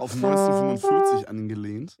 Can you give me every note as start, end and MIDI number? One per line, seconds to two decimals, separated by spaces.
0.23 0.75 55
0.84 1.17 67